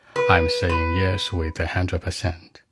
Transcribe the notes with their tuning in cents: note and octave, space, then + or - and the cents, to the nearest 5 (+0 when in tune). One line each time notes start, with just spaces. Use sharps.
B4 -15
B4 +10